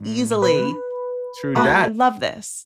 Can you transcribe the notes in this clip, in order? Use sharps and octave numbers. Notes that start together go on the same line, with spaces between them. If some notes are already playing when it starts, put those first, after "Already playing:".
B4
A3 F#4 B4